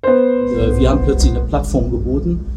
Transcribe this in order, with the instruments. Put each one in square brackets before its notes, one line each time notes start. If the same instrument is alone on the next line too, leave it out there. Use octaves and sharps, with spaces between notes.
[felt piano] B3 C5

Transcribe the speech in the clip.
Und äh, wir haben plötzlich eine Plattform geboten,